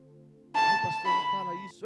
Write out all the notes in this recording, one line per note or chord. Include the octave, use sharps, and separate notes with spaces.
A5
B5